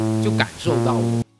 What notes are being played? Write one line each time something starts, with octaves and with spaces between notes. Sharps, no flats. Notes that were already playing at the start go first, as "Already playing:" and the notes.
Already playing: A2
A#2